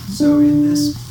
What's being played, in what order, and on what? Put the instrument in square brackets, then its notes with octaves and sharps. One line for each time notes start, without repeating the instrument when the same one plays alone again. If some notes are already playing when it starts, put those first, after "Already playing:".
[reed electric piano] D4